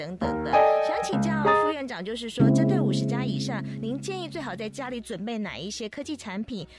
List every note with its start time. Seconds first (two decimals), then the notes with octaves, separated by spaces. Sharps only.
0.21 D#2 A#4
0.53 A4 D5 D#5 G5 G#5
1.12 C#2
1.45 G#4 D#5 A#5 D#6 A6
2.40 C#3 G#3 A#3 C4 E4